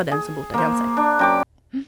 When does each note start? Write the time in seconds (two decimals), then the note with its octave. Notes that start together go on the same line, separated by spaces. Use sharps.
0.11 G#4
0.54 A#3 C5
0.97 D4
1.19 F#2 G5 D6